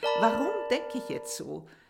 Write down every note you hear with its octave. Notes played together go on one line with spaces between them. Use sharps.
A#4 D5 A5 B5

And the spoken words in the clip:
warum denke ich jetzt so?